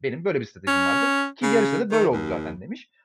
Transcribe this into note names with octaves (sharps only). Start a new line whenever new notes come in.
C#4
C#3
D#3
D#2